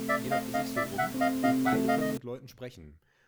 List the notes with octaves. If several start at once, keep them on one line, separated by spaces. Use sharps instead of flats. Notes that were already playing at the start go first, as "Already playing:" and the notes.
Already playing: C3 A3
D5 E5
C4
D#5 F5
C4 D#5 F5
D5 E5
C3
E5 F#5
C4
D#5 F5
C3 D#5 F5
E5 F#5
A3
D#5 F5
D#5